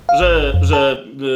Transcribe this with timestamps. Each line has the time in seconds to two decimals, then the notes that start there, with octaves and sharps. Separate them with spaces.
0.09 F5
0.21 G#1
0.54 F2
0.73 A5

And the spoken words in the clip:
Że, że